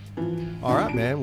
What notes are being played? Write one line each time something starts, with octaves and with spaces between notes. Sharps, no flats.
E3 F3
D#2 A#2 D4
F#3 D7